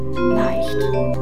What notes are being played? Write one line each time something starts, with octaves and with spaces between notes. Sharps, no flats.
B3 F4 C5 C6
E5
E5
D#4 G#4
G4 A5
B3 D5 E5